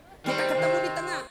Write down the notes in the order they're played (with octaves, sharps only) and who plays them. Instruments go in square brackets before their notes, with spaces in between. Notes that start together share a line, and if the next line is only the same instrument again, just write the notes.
[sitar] D#3 G3 C4
C3 D#3